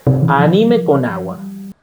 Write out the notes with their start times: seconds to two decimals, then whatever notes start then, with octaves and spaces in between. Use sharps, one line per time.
0.07 C3
0.22 E3
0.37 F3
0.53 G3
0.68 F3
0.89 E3
1.10 F3
1.31 G3